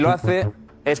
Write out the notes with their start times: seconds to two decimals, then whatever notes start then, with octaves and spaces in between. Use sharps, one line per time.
0.06 B2
0.24 A2
0.42 G#2